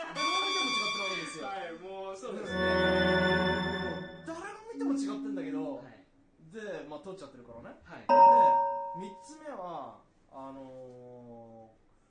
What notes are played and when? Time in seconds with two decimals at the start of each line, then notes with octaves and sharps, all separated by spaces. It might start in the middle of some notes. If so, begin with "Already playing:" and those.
0.16 C#6 D6
2.48 E2 F#3 A6
4.73 C#4
8.09 C#5 A#5 B5